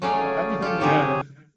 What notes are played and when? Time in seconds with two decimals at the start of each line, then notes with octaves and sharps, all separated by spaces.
0.02 F#3 A3 C#4 G#4 D5 F5
0.62 F4 G4 A4
0.80 F#3 C4 G4 G#4